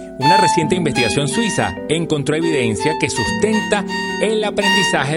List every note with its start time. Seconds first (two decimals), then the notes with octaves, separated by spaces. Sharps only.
0.22 A5
0.96 G#5
1.32 A#5
2.42 A#5
2.80 A5
3.16 A#5
3.53 A#5
3.90 A#5
4.62 A#5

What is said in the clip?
Una reciente investigación suiza encontró evidencia que sustenta el aprendizaje